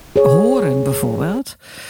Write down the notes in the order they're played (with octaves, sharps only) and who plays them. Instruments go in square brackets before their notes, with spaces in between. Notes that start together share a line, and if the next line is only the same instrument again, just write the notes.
[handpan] G#4 C#5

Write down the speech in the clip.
horen bijvoorbeeld,